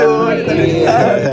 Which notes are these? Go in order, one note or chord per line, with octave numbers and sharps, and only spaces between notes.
F3 A#3 F6
D2 G#2 F#4 D#7
E4 F4 G4 C5
G3 A#3 G#4 D5 C7 C#7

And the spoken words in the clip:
Gitu, editan-editan. Iya.